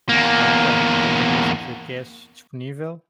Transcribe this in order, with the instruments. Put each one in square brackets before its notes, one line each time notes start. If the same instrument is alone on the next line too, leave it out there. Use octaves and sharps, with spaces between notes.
[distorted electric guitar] E2 A#3